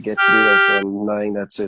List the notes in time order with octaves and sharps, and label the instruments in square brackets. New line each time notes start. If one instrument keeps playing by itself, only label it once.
[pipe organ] G4 [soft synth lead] F6